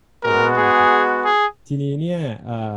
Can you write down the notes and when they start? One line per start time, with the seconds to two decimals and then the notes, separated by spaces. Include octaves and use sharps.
0.24 G#3 B3 F#4 A#4
0.57 G#4
1.24 G#4